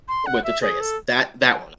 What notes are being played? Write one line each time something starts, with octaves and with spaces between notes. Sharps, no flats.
C6
F#5
E5
G#4
A4